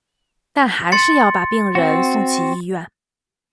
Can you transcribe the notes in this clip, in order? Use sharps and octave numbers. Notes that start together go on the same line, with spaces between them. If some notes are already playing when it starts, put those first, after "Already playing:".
C6 A6 C#7
C4 F#4